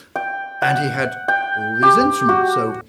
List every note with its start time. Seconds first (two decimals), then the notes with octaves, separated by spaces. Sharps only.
0.16 G5
0.62 F#5
1.28 G5
1.83 G4
2.29 F#4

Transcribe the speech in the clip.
And he had all these instruments. So